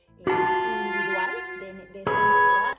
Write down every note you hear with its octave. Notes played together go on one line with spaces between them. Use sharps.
F4 F#4 A5
G#4 B4 C#5